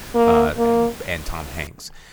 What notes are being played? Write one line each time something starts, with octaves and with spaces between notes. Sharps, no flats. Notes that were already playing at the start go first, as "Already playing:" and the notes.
A#3
A#3